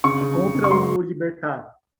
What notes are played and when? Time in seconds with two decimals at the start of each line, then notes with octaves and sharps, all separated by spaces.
0.04 C#3 C#6
0.21 C#3
0.37 C#3
0.55 C#3
0.64 C#6
0.71 G#3 C6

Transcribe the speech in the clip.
contra o Libertar,